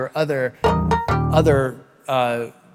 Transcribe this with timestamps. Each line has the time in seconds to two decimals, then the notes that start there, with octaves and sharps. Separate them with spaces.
0.64 D#2 E3 G3 A#4 D5 D#5
0.91 A#4
1.08 D#2 A#2 D#3 G3 G4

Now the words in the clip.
were other, other uh,